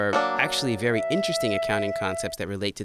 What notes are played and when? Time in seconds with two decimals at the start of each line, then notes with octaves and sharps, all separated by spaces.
0.13 F#3 A#3 D4
0.92 E5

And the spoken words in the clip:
are actually very interesting accounting concepts that relate to